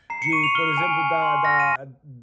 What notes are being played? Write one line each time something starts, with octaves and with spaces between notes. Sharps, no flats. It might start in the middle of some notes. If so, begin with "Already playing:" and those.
A#5 C7
C#7
C#6 D#7
F7
F6 G7
G#5
G#5
C6
F6 A#6
D#7